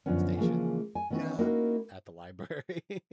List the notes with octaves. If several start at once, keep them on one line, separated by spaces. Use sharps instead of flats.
F#2 D3 F3 B3 C#4
C#3 E3 F3 G#3 A#3
G#5
D#3 E3 B3 C#4
A#3 C#4 D#4 E4 F#4 A#4